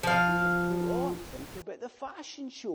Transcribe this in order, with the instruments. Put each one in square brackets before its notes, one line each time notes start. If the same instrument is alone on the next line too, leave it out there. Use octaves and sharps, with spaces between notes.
[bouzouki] F3 F5